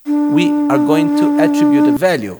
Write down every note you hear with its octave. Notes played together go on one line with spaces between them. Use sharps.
D4